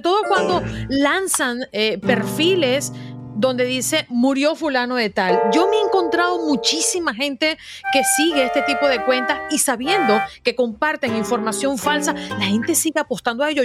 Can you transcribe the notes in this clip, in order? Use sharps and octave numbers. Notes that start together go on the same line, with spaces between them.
F4 D5 F5
F#3 G#3 G4 A4 C5 D5
A#1 A2
B2 D3 G3 A#3
A4 A#4 D5 F5 A5
G5
A4 D5 D#5 F5
D#4 G4
C2 D#3 D5 E5 G5
C3 G#3 E4
F#3 D4 G#4
G#2 C4 C5